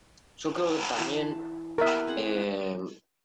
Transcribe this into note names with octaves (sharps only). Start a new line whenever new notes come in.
E3
A5
G3 B3 E4 A#4 E5
C4 G#4 F#5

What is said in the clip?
yo creo que también eh,